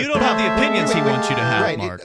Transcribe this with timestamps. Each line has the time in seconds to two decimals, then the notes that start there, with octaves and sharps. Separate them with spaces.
0.15 A3 C5 C#5 E5
0.57 G#3
0.91 G4 F5 A5
1.41 E3 G6